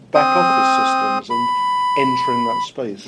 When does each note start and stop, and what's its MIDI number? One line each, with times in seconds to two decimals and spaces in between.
0.15 1.18 60
0.15 1.18 72
0.15 1.18 87
1.30 2.63 83